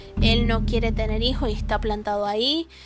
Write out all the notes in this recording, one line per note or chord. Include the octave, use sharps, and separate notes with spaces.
E1 D2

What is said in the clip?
él no quiere tener hijos y está plantado ahí.